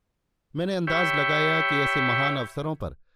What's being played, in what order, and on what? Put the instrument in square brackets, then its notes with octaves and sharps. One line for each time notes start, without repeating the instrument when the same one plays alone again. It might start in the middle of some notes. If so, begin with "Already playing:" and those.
[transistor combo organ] G4 C#5 E5 G5 B5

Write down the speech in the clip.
मैंने अंदाज लगाया कि ऐसे महान अवसरों पर